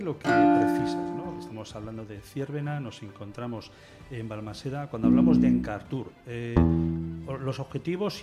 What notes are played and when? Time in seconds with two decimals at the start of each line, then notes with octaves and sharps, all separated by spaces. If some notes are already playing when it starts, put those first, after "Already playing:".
0.24 F3 D4 F4
5.03 B1
6.57 E2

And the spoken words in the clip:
lo que precisas, ¿no? Estamos hablando de Ciervena, nos encontramos en Balmaseda. Cuando hablamos de Encartur, eh, los objetivos